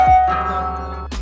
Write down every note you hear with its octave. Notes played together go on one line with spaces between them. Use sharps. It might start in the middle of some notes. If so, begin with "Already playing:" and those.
Already playing: D#5 F#5
F2 C3 F#3